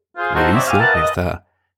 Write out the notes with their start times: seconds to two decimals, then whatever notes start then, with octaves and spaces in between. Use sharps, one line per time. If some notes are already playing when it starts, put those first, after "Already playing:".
0.17 F4 G#4 C5
0.34 D#4 F#4 A4 C5
0.53 B3 C4 C#5 D5 E5
0.67 G4 F5 G#5
0.80 A#4 B4 E5 F#5 A5
0.94 D#5